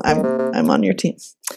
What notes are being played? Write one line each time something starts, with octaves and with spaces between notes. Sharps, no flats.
D#3 A#3
C3
C3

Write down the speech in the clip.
I'm. I'm on your team.